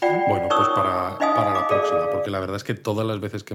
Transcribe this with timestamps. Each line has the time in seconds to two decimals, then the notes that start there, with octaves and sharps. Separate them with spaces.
0.02 F4 D5 F#5 G5
0.50 D#4 A#4 C#5 C#6 D#6 E6
1.20 D4 D#4 D#5 F5 G#5 D#6
1.55 D6
1.69 G#4 A4 D5 F5